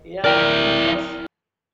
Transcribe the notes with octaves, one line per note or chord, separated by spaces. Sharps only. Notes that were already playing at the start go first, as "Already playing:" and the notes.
E4 A#4 D5 G5